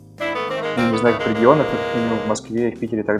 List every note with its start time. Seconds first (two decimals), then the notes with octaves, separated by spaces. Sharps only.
0.20 G#2 D4 E4
0.34 A3 B3
0.48 D#3 A#3 C4
0.56 A3
0.63 G#3 A#3
0.76 D#3 A#3 C4
0.90 A3 B3
1.04 G#2 A3 B3
1.18 G#3 A#3
1.33 A2 G#3 A#3
1.62 E3
1.90 E3
2.18 A2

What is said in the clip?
я не знаю, как в регионах, но как минимум в Москве, в Питере и так